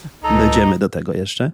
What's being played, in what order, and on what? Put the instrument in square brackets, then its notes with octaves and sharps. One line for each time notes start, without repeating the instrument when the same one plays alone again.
[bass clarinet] C#2 [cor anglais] D#4 [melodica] A4 [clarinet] A#5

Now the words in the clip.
Dojdziemy do tego jeszcze.